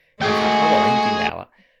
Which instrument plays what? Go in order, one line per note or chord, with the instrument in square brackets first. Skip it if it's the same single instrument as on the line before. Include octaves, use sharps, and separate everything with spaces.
[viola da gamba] G#3 A3 F#4 [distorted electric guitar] G#4 G5